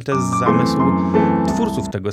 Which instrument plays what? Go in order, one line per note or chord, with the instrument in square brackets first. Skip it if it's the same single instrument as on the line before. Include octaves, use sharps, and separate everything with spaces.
[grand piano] F#2 D6
D6
E3 A3 C4 C6
F#2 C6
E3 A3 C4 A5
C2 A5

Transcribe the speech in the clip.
też zamysł twórców tego